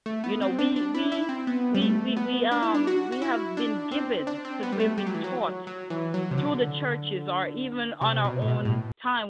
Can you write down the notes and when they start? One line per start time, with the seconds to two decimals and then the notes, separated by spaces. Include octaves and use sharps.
0.06 A3
0.24 B3
0.42 C4
0.59 D4
0.76 D4
0.94 E4
1.12 E4
1.29 C4
1.47 B3
1.74 G3
1.82 A3
2.17 B3
2.51 D4
2.63 E4
2.74 D4
2.87 F#4
3.12 F#4
3.22 E4
3.57 D4
3.91 C4
4.27 D4
4.45 C4
4.63 B3
4.73 G3
4.80 A3
4.98 G3
5.07 F#3
5.14 E3
5.24 F#3
5.67 F#3
5.90 E3
6.14 F#3
6.31 C3
6.38 D3
8.01 C3
8.25 B2
8.42 A2
8.48 B2
8.65 A2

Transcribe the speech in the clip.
You know, we we we we we um we have been given because we have been taught through the churches or even on our own time